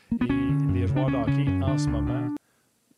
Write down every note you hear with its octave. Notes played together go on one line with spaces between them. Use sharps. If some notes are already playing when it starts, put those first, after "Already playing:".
A#3
B3
D2 C#4
D3
F#2
C#3
D4
D2 C#4
C#3 C#4
F#2 C#4
D3 D4
C#2
B2